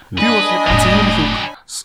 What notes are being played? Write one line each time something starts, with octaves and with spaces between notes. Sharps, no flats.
D4 B4 D#5 G#5 B5
F1 A2 F#3 G4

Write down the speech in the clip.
Би бол нэг ганц ийм л үг